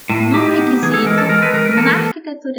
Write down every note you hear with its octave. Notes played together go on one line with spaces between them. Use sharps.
A2
D#4 G4
B3
E3 G#4
A4
G#3 A#4
A4
G#3 A#4
B4
E3 A#4
A#4
A#3 A4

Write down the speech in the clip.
no requisito, na arquitetura